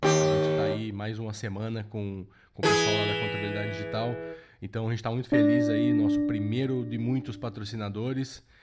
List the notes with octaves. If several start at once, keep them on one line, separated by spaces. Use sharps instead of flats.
D#2 G4
E3 G#4
D4 D5 A#6